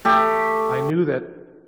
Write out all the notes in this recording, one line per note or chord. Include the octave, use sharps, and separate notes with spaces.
A3 G4